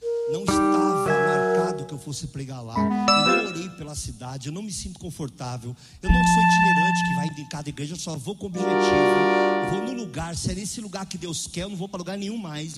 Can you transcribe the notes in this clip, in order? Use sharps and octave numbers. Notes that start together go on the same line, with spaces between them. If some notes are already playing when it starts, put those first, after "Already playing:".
A#4
G3 D#4 G4
F#3 A#4 E5 G#5
F#2 G#3 B5
B3
D5 E6
B3 C4 F4 G4
F3 A5
G3 D4 F4 F#4 A#4 D5